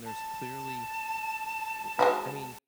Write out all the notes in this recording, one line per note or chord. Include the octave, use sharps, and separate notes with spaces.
A5
G#3 F#4 B4